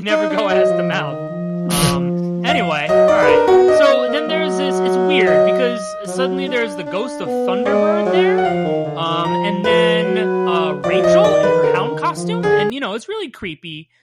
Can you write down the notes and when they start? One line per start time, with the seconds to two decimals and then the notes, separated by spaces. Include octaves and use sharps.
0.10 D#4
0.30 D4
0.50 F#3 D#5
0.69 F3
0.90 D3
1.10 D#3
1.29 F3
2.48 F5
2.89 F#3 D#5
3.08 D#4 D5
3.22 B4
3.28 D4 A#4
3.48 B3 F#4
3.68 D4 D#5
3.88 B3
4.07 A#3
4.27 F#3
5.27 D#5
6.07 F#3
6.47 D4
6.86 D4
7.26 B3
7.65 G#3 D5
8.06 F#3
8.38 F#5
8.45 F3 F5
8.64 D#3
8.85 D3
9.05 D#3
9.25 F3 A#5
9.64 F3 B4
10.04 F#3
10.84 F3 D5
10.91 F#3
10.99 F3
11.04 D#5
11.24 D#3 D5
11.43 B4
11.63 D3 A#4
11.89 D#3
12.16 F3
12.43 D3 G#4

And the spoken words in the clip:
never go ass to mouth. Um, anyway, all right. So then there's this, it's weird because suddenly there's the ghost of Thunderbird there. Um, and then uh, Rachel in her hound costume, and you know, it's really creepy.